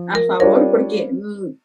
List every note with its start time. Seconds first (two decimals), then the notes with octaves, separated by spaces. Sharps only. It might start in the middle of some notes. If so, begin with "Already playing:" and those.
Already playing: F3
0.15 A#4
0.40 G3 D4 F4 A#4 C#5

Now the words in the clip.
a favor porque, mm,